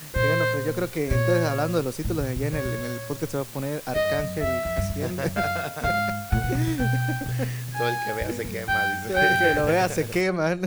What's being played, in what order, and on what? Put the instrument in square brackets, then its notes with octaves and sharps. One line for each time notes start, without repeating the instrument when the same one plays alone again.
[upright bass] A#2 [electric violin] C5
[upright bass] A#2 [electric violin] C#5
[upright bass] A2
A#2
B2
[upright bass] A#2 [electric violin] C#5
[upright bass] B2
A#2
[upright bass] G2 [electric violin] D#5
[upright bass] F#2
[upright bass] F2 [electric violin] E5
[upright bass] F2
G2
F#2
[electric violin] F5
[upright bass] G#2 [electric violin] F5
[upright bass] A2 [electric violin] F#5
[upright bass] A#2
B2
C3
[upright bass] B2 [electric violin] G5
[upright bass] B2
[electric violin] G#5
[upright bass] G2
F#2
[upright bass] F#2 [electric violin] G5
[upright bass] G2 [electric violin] G5
[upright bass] G#2
A2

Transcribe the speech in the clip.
Y bueno, pues yo creo que entonces hablando de los títulos, allá en el, en el podcast se va a poner Arcángel Jaciel. Todo el que vea se quema, dice. Todo el que lo vea se quema.